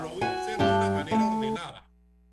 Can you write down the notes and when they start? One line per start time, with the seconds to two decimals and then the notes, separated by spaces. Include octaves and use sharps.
0.21 F#4 G#5
0.59 G2 D4 G4
1.11 A3